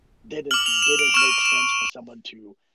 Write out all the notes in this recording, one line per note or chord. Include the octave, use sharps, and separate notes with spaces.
D6 F6 F#7
F7
E7
D7
C#6 F6 E7
E7